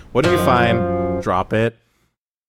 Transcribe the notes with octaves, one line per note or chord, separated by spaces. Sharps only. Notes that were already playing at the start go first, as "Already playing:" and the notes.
F#2 F3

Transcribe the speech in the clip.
What did you Dog. find? Drop it.